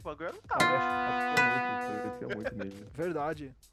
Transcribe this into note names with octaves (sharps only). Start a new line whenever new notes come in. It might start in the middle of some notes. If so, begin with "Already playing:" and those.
B3 F4
B4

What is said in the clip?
O bagulho era um tablet. Parece, parecia muito, parecia muito mesmo. Verdade.